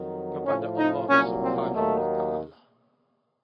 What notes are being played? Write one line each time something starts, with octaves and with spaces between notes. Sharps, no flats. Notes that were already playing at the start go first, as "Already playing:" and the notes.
Already playing: F2 D#3 F#3
A2 F3 C#4
D#4
C2 A#2 F#3 C#4
C4
D#2 D#3 F#3 A3